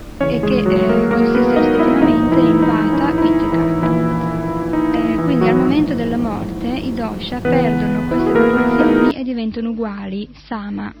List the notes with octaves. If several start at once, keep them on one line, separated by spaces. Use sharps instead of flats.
D#2 C#3 E3 C#4 C#5
G#3 G#4
F#3 F#4
A#3 A#4
A#3 A#4
B3 B4
D#4 D#5
E4 E5
A#1 G#2 D#3 D#4 D#5
E3 E4
D#4
C#4
E4
D#4
E3 E4
A#1 A#2 E3 E4
D#4
D#4
E3 E4
F#3 F#4
A#1 G#2 E3
E2 C#3 E3 B3 B4
E4
F#4
G#4
A#3 A#4
B3 B4
D#4 D#5